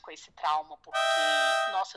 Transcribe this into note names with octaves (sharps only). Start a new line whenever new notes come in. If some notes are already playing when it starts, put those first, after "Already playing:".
D#5 E5 G5